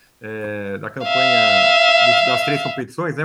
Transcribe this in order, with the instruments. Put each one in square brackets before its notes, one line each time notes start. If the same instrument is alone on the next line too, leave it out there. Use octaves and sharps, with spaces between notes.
[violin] E5 F5